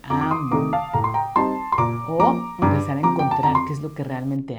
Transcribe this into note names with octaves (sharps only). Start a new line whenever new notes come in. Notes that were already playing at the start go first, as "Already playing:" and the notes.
F2 A#5 D6
D6
C6 D#6
C3 D#3 A3 A#5 D6
F5 A5
A2 A#5
C6
G5 A#5
G3 C4 D#4 A5 C6
C6
A#2 A#5 D6
F3 A#3 A#5 D6
G2 A#5 D6
F3 C4 A#5 D6
G5
A5
F2 A#5
C6